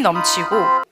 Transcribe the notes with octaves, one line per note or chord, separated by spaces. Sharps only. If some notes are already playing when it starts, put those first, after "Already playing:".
D#4 F4 B5 D#6
C4 F4 C5 B5